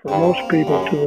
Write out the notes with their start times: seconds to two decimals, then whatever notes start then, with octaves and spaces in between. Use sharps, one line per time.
0.08 G2 C4
0.23 C4
0.38 A#3
0.52 G3
0.67 F#2 D3
0.83 D3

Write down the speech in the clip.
for most people to